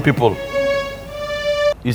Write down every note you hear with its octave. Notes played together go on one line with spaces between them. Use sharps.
C#5
D5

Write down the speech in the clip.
people. You